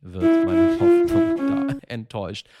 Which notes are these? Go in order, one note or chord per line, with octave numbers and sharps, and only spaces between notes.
E4
E4
F4
E4
C#4